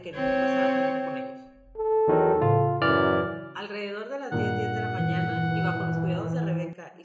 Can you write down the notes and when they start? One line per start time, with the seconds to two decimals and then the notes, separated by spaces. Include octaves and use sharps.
0.15 C4 C#5
1.77 A4
2.08 E2 D#3 F#3
2.42 A2 C#3 F4
2.82 F#2 E3 D5 F6
4.32 G2 A#2 D#3 F#5
4.99 E3